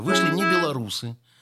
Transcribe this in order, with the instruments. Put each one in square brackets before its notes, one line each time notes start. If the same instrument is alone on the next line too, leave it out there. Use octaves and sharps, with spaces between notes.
[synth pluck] F#3 C#4 G#4 [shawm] E4
[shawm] E4